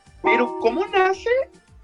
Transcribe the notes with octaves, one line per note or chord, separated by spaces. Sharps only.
E4 F#4 D#5 G5 A#5 D6